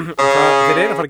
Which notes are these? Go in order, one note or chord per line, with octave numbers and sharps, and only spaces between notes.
C#3 G#4